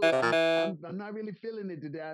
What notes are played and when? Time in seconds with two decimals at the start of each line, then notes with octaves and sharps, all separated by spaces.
0.02 E3
0.12 C3
0.22 A#2
0.32 E3